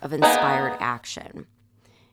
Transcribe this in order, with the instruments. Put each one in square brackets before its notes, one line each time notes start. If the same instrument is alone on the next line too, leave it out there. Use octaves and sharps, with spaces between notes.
[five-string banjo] A#3 B3 D#4 G#4 B4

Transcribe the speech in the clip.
of inspired action